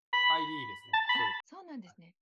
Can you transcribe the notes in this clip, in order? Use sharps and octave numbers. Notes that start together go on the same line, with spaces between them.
B5
A5
B5
A5